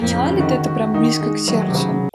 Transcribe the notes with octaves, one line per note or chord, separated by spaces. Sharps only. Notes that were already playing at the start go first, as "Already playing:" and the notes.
Already playing: F2 A2
C#3
D3
D#3 F#4
F#4
D#3 D#4
G#3 D#4
D#3 F#3
C3
C#3 F#3
C#3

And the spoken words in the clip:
Приняла ли ты это прям близко к сердцу?